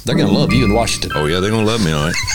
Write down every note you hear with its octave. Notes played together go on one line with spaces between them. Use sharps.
D#3 F#3 G#3 D4
A1 D6 C7 D#7
E6 G6